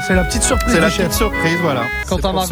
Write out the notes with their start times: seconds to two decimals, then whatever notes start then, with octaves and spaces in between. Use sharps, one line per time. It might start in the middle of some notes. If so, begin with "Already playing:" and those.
Already playing: F#5
0.20 B2 F#3 E4 G#4
0.44 F#5
0.52 E2 C#3 F#3 E5
0.84 G#2 G#3 E4 G#4
1.16 F#2 E3 C#4 G#4 C#5
1.33 B4
1.48 G#2 G#3 C#4 F#4
1.81 G#4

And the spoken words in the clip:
C'est la petite surprise C'est la. Petite surprise, voilà. Quentin C'est pour Margot.